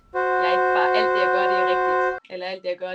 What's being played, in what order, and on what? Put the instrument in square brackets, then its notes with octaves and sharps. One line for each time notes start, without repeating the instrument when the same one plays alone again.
[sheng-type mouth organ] F#4 C5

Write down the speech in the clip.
jeg ikke bare, alt det jeg gør, det er rigtigt, eller alt det jeg gør,